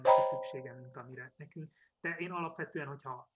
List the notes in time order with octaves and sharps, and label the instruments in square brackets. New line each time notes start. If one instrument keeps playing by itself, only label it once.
[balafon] C5 C#5 D#5 G5 A#5 B5